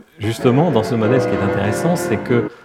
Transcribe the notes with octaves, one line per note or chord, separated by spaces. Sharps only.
D2
C#3 F#3 A3
D2
C#3 F#3 A3
B1
A#2 G3 B3 D#4
B1
A#2 G3 B3 D#4
D#2
D3 G3 C4 F4
D#2
D3 G3 C4 F4
C2
C3 D#3 G#3 C4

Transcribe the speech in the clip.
justement, dans ce modèle, ce qui est intéressant, c'est que